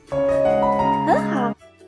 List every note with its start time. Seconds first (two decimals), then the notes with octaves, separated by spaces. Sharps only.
0.12 C#3 C#5
0.29 D#5
0.45 G#3 F#5
0.62 B5
0.79 C#3 A#5
1.12 G#3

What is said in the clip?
很好，